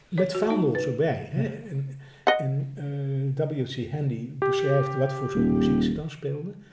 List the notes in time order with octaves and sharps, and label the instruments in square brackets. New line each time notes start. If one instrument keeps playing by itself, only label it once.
[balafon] C#5
F#4
D#4
B4
[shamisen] D#5 F#5
[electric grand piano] G4
[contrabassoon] D#1